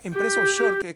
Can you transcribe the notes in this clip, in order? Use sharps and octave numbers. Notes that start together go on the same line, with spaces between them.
G4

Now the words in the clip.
empresa offshore que